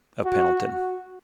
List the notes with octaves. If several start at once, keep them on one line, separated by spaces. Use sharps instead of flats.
F#4
F#4